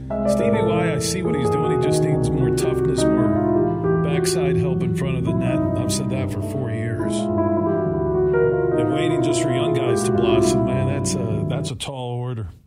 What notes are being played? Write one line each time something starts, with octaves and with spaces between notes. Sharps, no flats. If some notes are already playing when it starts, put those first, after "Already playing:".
Already playing: C2
G#3 E5
D5
A2 A#4
A4
E3
E2
A#3 G#4
G#4
B2
F#4
D#3
C2
F3 F#4
G4
C2
F#4
G#3 D#4
E4
A2
F4
E3 G4
E2 G4
F3 F#4
E2
F#3
C2
F#3 E4
D#4
G2
D#4
G3
G2
A3
A#2
G#3 E4
F4
G2
E4
E3 E4
G4
F#4
D2
F#4
B3 F#4
A#4
B2
F4
B3 D#4
F4
B2
E4
B3 E4
F4
A#2
G#4
G#3 G4
F#4
C2 F4
E4
G3 E4
G2
F#3
D#2